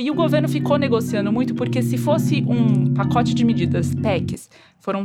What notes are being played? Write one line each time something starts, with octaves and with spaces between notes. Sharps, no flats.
C#3 F3 B3 D#4 F#4
G#2 F#3 B3 F#4
D#3 A#3 D#4 F#4
B2 A#3 F4
C#3 F3 G#3 B3 F#4
C#3 F3 B3 F4
F2 F3 A#3 D#4
F#2 C#3 F3 B3
G#2 F#3 C#4 F4